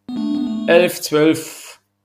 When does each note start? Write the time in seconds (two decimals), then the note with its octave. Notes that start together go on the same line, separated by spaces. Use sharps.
0.09 B3
0.16 A3 D4
0.35 B3
0.47 A3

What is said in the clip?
11, 12